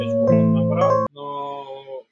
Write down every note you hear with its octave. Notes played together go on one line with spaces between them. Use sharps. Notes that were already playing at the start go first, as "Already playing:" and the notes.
Already playing: A2 A#3 C#5
A2 E3 A3 C5
C#5
C5